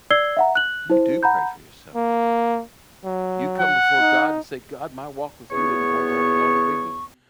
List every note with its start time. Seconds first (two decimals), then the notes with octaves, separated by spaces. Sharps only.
0.11 D5 E6 G#6 C7 G7
0.37 E5 F#5 A#5
0.55 F#6 F#7
0.90 E4 C5
1.23 F#5 A#5 B5 G6
1.95 A#3
3.05 F#3
3.60 F#5
4.00 D#4
5.50 E2 B3 C#5 C#6